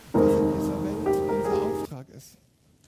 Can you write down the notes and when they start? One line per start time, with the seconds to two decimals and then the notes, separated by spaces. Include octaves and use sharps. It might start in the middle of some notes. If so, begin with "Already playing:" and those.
0.14 F1 D#2 D#3 G#3 C4 A#4
1.06 G4
1.29 A#4
1.45 G#4
1.51 G4